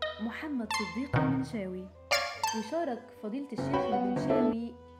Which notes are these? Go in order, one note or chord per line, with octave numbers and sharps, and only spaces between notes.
D#5
A5 C6
B2 D#3
C#5 D5 F5 F6 G#6 A6
A5 G6
F#1
F#4 B4 C#5 G5 B5
B3 F#5
G1
B3 D4 E4 A4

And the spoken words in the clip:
محمد صديق المنشاوي وشارك فضيلة الشيخ المنشاوي